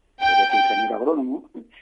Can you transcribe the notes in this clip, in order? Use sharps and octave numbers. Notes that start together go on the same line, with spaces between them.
G5
G5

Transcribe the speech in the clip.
que eres ingeniero agrónomo,